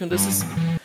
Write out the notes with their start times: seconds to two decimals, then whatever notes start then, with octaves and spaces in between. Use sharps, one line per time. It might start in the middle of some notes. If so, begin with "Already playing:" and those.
0.11 G2
0.57 E3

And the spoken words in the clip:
Und das ist